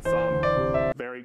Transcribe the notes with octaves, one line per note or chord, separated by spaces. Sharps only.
E3 C5
D2
D5
C3
E5